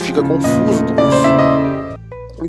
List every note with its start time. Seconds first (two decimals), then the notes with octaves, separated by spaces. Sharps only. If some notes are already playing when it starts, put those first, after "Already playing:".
Already playing: F3 G#3
0.17 C#3
0.44 A#2 D#5
0.71 A3
0.98 C#3 D5
1.12 C5
1.24 C#3 E5
1.39 D#5